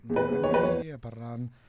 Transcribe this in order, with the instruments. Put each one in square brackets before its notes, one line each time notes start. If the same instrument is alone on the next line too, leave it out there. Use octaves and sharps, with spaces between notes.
[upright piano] E2
B4
E2
C#5
E2 B4
C#5